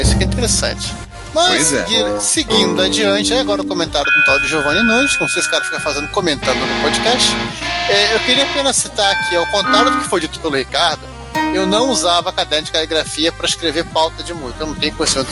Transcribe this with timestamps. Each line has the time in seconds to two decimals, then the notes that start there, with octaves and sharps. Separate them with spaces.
0.03 C2 A2 G3
1.45 E5
1.58 B4
1.91 G#2
2.48 G2 A3 E5
4.04 F6 F#6 G#6 D#7 G7
6.43 A#2 G#3
7.62 E4 F4
9.04 A5 G6 D7
9.64 C4 D4 D#6 F#6
11.35 D#4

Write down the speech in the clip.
Isso que é interessante. Mas Pois é. segui- seguindo adiante, agora o comentário do tal de Giovanni Nunes, não sei se esse cara fica fazendo, comentando no podcast. É, eu queria apenas citar aqui, ao contrário do que foi dito pelo Ricardo, eu não usava caderno de caligrafia para escrever pauta de música, eu não tenho conhecimento